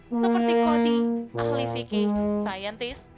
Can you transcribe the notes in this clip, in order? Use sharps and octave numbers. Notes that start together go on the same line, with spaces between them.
A#3
A#2
G#3